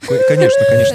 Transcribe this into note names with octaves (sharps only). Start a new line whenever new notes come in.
B4
C5
C5
C#5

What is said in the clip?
Ко- Конечно, конечно.